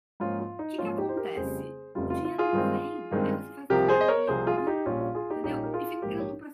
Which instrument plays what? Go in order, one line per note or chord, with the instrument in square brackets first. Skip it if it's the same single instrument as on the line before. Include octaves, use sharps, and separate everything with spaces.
[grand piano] G#2 F3 A#3 C#4 F4
F4
D#4
G#2 F3 A#3 C#4 F4
D#4 G4
C5
G4 A#4
F1 F2 C#3 G3 G#4 C5
F1 F2 C#3 G3 F4
F4
F4
F4 G#4
G2 D#3 G#3 C4
G2 D#3 G#3 C4
C2 C3 F3 G4 A#4
G#4 C5
D#5
A#4 C#5
C2 C3 F3 G#4 C5
F4 G#4
F4
D#4 G4
A#1 A#2 G3 C#4 F4
F4
F4 G#4
D#4 G4
A#1 A#2 G3 C#4 D#4 G4
A#4
F4 G#4
A#1 G#2 F3 G4 A#4
C#5